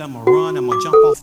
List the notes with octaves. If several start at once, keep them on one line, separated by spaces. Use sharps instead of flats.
F#4
D6
A4